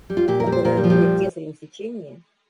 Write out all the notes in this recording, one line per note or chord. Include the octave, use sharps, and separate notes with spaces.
G3
F4
A#2 G4
A#4
G3
C5
A#2 A#4
G3
F3
G3
A#2